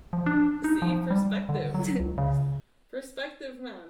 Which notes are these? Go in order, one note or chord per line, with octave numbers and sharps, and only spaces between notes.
F3
D4
D#4
F3
G3
D3
F#3
C#2
C#3